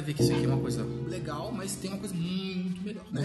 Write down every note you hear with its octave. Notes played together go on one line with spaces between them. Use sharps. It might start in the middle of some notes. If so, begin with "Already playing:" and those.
D2 C3 F3 A#3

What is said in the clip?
ver que isso aqui é uma coisa legal, mas tem uma coisa muito melhor, né?